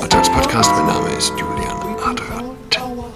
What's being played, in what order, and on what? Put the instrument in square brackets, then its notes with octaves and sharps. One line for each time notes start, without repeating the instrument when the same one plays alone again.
[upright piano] F2 C4 A#5 [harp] A5
[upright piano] E1 D#4 C#6 [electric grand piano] F5 B5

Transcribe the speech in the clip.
Adrats Podcast. Mein Name ist Julian Adrat.